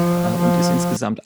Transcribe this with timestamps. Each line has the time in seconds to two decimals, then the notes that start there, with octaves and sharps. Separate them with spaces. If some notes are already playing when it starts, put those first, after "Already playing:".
Already playing: F3
0.38 F3